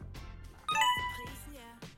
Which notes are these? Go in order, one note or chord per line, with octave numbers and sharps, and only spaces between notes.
D#6
A5
B5